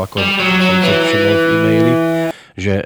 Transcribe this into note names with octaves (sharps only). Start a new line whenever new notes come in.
G3
F#3
F#3
E3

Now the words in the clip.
ako som si všimol v e-maili, že